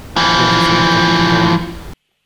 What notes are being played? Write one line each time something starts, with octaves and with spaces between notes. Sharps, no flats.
E3 F3